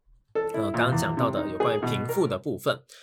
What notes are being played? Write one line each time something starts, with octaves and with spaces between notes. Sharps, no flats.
A4
E4
A#2
E2
C3
D#4
G#4
B2
A#4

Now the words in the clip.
呃，刚刚讲到的有关于贫富的部分。